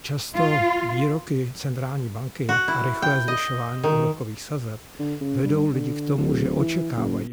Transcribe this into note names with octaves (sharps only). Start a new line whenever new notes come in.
F4
F#4
E4
G5
D#5
D#3
D3
C#3
G2
D3
D1
E3
F#1